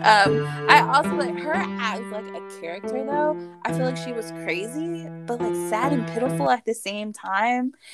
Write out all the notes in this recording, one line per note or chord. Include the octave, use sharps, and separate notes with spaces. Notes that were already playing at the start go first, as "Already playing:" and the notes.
Already playing: E3
D3
E3
G3
F3
G3
A3
F3
E3
F3
E3
E3